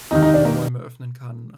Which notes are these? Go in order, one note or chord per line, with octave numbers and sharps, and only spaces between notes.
F2 C3 D#3 D#4
D#4
D4
A#3